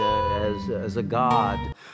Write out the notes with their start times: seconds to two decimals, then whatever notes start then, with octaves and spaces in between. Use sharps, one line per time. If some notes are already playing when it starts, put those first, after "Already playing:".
Already playing: B4
0.09 E1
0.27 C3
0.44 G3
0.62 F#2
0.78 G3
0.96 D#3
1.13 A#3
1.30 B2 A#4
1.47 C#2